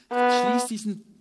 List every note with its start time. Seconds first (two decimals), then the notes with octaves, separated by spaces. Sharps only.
0.13 B3